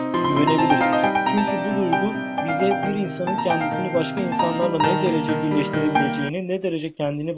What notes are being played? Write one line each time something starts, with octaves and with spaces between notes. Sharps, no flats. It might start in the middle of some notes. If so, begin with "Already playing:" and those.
Already playing: C3 C4 D#4
F3 C6
C6
C3 C6
A#5
C4 A5
G5
D#4 F5
D#5
G3 G5
G5
C3 A#5
A5
D4
C3
G3 G5
C3
D4 G5
F5
C3 F5
G5
D#3 G5
C3
A#3 A5
A#5
D#4 G5
F5
D#3
C3
A#3
A5
D#4 A#5
G3
A#5
D#3 A5
A#3
D#3
G3
D#3
A#3 G5